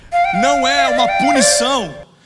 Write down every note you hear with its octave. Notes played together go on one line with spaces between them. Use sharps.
F5
G5
F5
F5
D5
F5
G5
F5
C5
D5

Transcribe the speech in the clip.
não é uma punição,